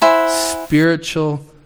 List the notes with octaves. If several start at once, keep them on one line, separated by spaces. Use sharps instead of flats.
E4 C5 F#5 G#5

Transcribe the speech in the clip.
spiritual